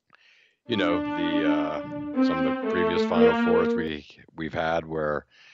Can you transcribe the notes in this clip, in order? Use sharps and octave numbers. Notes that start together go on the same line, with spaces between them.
D4
C4
A3
A#3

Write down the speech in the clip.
you know the uh, some of the previous Final Fours we we've had where